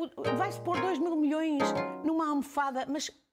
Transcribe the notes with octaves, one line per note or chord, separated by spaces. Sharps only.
A#2 G#3 G5 A#5
C4 F4 A#4 C#5
F3 G#3 B3 C#4 D#4
F#3 F4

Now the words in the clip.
vai-se pôr 2 mil milhões numa almofada, mas